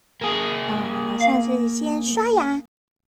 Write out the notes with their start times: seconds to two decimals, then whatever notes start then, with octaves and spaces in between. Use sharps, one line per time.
0.22 A#3 G#4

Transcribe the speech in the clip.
嗯，像是先刷牙，